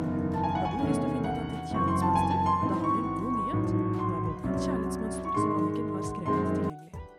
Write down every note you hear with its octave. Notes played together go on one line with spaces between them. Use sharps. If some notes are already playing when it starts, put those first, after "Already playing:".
Already playing: F#1 E2 D#3
A5
G#5
F#5
G#5
E2 C3 D#3 A3 C#4
F#5
F#1 F#2 E3 C4 C#6
C6
A5
G#5
A5
C6
G#2 E3 C4
C#6
A1 G#2 F#3
C6
C2 C3 F#3 C#4
C#6
G#2 D#3 G#3 C6
F#2 D#3 G#3 C4 C6